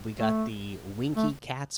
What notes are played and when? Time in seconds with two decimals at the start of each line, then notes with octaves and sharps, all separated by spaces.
0.18 A3
1.16 A3